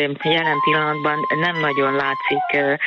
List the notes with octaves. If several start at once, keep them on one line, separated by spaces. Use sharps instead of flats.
G#5
A#5
C6
B5
C#6
C6
C6
B5
G5
F#5
F5
G5